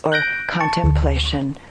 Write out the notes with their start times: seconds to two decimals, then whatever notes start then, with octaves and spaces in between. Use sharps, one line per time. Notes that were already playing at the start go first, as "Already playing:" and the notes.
0.12 F#6 G6 A#6 D7
0.60 A5 C#6
0.84 D2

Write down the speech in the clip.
or contemplation